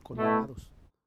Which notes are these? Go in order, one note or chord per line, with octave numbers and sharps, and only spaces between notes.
B2 A3 E4